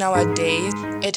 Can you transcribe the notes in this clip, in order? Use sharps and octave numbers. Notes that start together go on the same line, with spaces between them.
G#2 B4
G#4
B4
G#3
D#4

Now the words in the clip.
our days. It